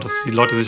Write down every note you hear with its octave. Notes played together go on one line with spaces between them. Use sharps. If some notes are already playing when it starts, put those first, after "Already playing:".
G#4
A#4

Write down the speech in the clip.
dass die Leute sich